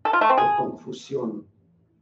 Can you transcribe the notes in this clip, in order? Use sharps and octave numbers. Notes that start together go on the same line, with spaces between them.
A4
F4
A3
C4
G#4